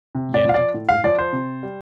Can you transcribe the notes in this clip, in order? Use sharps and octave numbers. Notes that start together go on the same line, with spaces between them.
C3
D5
F3 F5
D5
A2
F5
F3 D5
C5
C3
G3